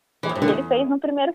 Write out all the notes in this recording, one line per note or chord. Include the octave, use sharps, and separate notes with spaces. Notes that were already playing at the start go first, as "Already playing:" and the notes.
E3
F2
G2
D3
E2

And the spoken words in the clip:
Porque ele fez no primeiro